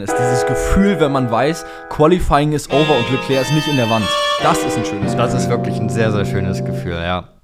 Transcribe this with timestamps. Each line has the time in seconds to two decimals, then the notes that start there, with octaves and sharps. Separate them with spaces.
0.08 E4 G#4 B4 F#5 G5
2.68 F3 G#3 A#4
3.29 D#4 A5 G6
4.00 D5 C#6 F6
4.39 D#3 F4 G4 B4
5.02 C3 F#3 G3 A#3 F4